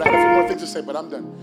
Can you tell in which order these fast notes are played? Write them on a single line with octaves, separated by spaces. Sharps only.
A4 A#4 F4